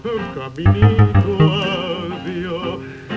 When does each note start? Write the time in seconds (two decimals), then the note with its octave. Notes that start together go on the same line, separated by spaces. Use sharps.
0.66 G2
0.82 G#2
0.99 G#2
1.15 G2
1.40 D#3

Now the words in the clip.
caminito adiós